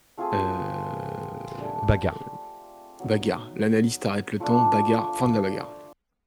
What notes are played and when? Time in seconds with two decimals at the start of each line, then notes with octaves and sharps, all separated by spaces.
0.18 A3 C4 F4 G#4
1.59 A3 D4 G4
3.00 F#3 B3 D#4
4.40 F3 A3 D4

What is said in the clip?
Euh, Bagarre. bagarre. L'analyste arrête le temps, bagarre, fin de la bagarre.